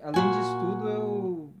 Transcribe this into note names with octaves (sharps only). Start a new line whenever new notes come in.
A#2 F#4 G#5